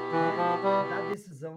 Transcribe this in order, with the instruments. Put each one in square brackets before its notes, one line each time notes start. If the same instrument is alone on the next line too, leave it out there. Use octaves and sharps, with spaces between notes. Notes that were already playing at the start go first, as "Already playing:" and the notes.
Already playing: [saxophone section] B2 B3 E4 G4
[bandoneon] E3
F3
G3